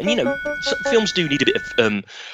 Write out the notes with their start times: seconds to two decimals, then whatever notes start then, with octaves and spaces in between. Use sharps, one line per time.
0.06 D4 C#7
0.26 C#4 F#6
0.45 D4 F#6
0.66 C#4 F#6
0.85 C#4 A6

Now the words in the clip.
And you know, films do need a bit of um,